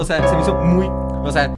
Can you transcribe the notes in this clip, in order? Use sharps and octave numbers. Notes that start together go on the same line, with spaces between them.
C2 C#5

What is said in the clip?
O sea, se me hizo muy. O sea,